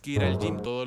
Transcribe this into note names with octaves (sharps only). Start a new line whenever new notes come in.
G#2
F#2
G#2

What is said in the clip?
que ir al gym todos